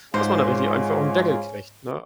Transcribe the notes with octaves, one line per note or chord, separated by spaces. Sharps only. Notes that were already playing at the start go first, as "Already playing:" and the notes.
G#2 G#3 C#4 F4 G#4 C5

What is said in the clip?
dass man da richtig einfach auf den Deckel kriegt. Ne?